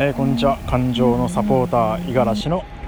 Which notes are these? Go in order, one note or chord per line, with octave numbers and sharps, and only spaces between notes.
A#3
A#3
F3
G#3
F3
F3
G#3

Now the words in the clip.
えー、こんにちは。感情のサポーター五十嵐の